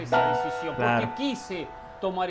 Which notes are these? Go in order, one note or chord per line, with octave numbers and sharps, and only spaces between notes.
B4 E5 F#5 A5 A#5 F6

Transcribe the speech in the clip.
esa decisión, porque quise tomar